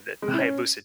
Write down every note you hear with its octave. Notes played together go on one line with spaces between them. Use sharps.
G#3
C3
E4
C#4